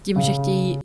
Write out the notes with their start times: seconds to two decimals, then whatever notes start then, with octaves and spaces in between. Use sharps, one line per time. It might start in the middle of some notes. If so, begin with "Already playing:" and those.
0.16 C#3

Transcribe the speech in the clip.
tím, že chtějí